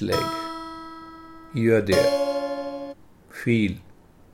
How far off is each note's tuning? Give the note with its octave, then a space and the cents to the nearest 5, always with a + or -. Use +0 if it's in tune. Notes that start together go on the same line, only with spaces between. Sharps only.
E4 -25 E5 +0
C#4 +40 F4 +0 C#5 +0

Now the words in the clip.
leg. You are there. Feel.